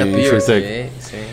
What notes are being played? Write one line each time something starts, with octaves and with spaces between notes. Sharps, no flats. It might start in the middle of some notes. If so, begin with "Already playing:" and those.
C#5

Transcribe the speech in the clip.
Da Pier, sim, sim.